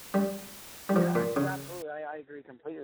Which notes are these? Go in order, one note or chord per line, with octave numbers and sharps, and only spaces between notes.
G3
G3
F3
A#2
C#3